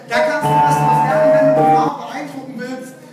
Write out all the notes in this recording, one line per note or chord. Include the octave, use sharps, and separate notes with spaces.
D#5
G#1 D2 A5 F#7
D#5
D#3 A#3 D4 G5